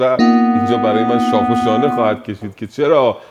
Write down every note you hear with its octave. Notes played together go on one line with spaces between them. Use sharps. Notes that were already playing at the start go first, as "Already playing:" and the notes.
A#3 B3 D#4 F4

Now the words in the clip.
و اینجا برای من شاخ خواهد کشید که چرا